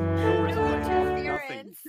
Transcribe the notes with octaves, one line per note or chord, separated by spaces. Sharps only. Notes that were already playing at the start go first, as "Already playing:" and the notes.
Already playing: F#2 E3
A4
D2 D3 A4
F#4